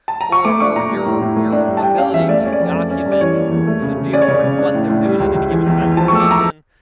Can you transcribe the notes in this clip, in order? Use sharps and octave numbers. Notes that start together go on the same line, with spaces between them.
A5
A#5
C#6
A3 D6
D4 C#6
A#2 A#5
G3
A2
A2
A3
D4
G2
A5
G3 G5
C#4 F5
E2 E5
A3 D5
C#4 C#5
D5
F2
A3
C#4
G2
D5
E3 C#5
A#3
E2
A3
C#3
C#3
C#4 D5
C#5
C#3 D5
C#3
D4
A2
A2
G3
C#2
C#2
E3
E2
E2
F3 A5
C#6
A3 E6
D6
A#5